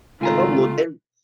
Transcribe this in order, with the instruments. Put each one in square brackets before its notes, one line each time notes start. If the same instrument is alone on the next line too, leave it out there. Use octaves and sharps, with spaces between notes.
[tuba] G#1 [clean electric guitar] C#2 G#5 A#5 [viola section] A3 [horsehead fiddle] F4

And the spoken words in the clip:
defa modern